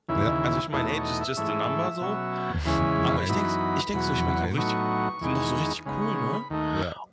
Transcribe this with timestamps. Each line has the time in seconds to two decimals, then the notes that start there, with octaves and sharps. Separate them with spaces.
0.09 D#2 C#3 E3 E4
0.73 E2 B2 A3 D#4 E4
0.89 C#5
1.05 D#5
1.21 E5
1.37 G#2 E3 A3 C#4
2.01 B2 F#3 C#4
2.65 E2 C#3 E3 G#3 C#4 B5
3.29 F#2 E3 B3 D#4
3.93 E2 B2 F#3
4.57 A2 F#3 B3 D#4 C#6
5.22 E2 D#3 G#3 B3 D#4
5.85 C#3 G#3 B3 D#4
6.02 C#6
6.18 C#6
6.34 B5
6.50 D#2 D#3 A3 D#4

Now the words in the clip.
Ja. Also ich meine, age is just a number so. Aber Nein. ich denk, ich denk so, ich bin so Nein. richtig, noch so richtig cool, ne? Ja.